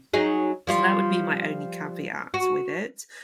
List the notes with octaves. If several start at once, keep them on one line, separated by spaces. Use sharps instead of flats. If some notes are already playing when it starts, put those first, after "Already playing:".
F#3 D#4 G#4
F3 G3 F4
F#4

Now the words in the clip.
Mm. So that would be my only caveat with it.